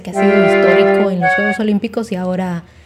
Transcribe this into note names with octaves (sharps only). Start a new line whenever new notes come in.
G3 F4 E5 G5
C#5 F#5